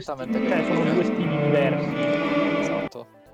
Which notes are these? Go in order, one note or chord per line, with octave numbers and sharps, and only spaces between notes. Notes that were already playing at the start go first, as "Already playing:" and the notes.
G3 A3 B3 C4 D#4
D3 D#3 F3 F#3 C#4
D#3 E3 G#3 C#4 D4